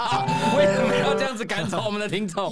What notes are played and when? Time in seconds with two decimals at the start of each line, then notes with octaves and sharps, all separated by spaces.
0.11 C3 G5
0.27 E2 A5
0.42 G3 A5
0.58 G3 D5
0.74 G3 C5
0.89 G3 B4
1.04 G4 A4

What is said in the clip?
为什么要这样子赶走我们的听众？